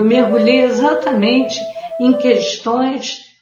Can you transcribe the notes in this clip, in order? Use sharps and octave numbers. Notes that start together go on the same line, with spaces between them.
E5
D5
B4
C5
D5
E5
E5
E5
F5
E5
D5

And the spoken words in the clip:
Eu mergulhei exatamente em questões